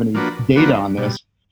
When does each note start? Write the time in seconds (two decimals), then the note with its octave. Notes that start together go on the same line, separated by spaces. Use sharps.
0.14 F3 A#3 D4 F#4 B4
0.56 F3 A#3 D4 F#4 B4
0.97 B2 G3